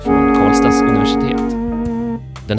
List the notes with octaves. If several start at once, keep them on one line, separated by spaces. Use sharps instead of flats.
A#3 C#4 G#4 F#5